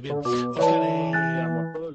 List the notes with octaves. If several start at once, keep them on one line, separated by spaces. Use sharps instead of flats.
D3
B2 D6
E3 C#5 D5 A5
G#5 F#6 A6